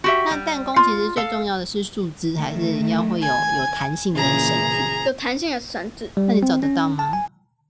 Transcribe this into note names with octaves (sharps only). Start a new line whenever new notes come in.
F#4 G4 E5
G3
F4
A4 F5
D#3 A3
G#5
A#2 C#3 E3 G#4 A#5
G3
C4
C#4
A5
G#5